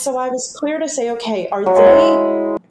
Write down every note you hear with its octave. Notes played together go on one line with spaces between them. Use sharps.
F#3
G#3
E4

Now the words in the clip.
so I was clear to say, okay, are they